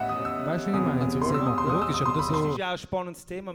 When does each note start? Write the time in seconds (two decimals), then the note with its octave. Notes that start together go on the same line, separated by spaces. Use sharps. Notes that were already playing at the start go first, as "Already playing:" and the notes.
Already playing: A1 A2 G3 B3 D#5 E5 F#5
0.09 D#6
0.25 E6
0.73 E1 E2 C3 E3 D#6
1.22 C6
1.34 E6
1.46 D#6
1.58 C6
1.69 D#6
1.82 E6
1.94 D#6
2.06 C6
2.19 B5
2.34 C6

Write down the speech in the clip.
We- Weißt du, was ich meine? Also, Sag mal. logisch, aber das Das ist... ist ja auch ein spannendes Thema.